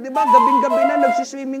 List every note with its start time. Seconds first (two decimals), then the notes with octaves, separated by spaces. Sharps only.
0.15 A5
0.27 B5
0.38 C6
0.48 B5
0.71 E5
0.82 F5
1.00 F5